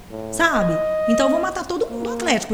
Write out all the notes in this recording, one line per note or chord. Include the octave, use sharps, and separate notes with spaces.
A2
D#5
A#3